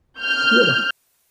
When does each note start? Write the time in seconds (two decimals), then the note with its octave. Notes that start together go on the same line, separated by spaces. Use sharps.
0.21 F6 G6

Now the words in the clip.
Hicieron.